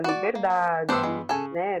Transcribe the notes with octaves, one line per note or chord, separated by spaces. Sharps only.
F#4 D5
A#3
G2 B3 D4 C5 E6
G#3
C#3 A4 G#5